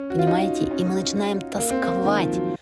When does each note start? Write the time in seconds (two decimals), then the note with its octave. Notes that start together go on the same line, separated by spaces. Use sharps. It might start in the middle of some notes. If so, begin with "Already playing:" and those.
Already playing: C#4
0.10 F#4
0.19 F4
0.27 D#4
0.71 C#4
1.58 A#3
1.71 C4
1.84 A#3
2.05 D#3
2.18 F3
2.32 F#3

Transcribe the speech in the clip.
Понимаете? И мы начинаем тосковать